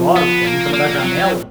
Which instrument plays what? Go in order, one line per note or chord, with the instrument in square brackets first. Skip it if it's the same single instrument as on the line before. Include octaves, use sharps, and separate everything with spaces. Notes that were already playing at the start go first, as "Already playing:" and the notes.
Already playing: [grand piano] F3
[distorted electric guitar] B3
A#3
A#3
F#3